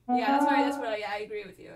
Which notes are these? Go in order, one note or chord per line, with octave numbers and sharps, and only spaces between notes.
B3
C#4
D4
C#4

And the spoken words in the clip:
Yeah, that's what I, that's what I, yeah, I agree with you.